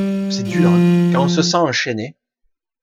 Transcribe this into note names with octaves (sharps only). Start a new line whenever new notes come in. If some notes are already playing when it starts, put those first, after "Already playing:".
Already playing: G3
F3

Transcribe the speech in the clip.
C'est dur, hein quand on se sent enchaîné,